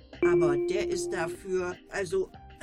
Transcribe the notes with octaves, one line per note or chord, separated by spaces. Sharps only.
F4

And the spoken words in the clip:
Aber der ist dafür, also,